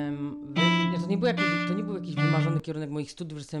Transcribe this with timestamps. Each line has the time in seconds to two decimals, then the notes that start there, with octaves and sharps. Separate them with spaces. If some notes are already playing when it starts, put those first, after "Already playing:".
Already playing: D4
0.56 F3 E4
1.37 D4
2.17 D3 D4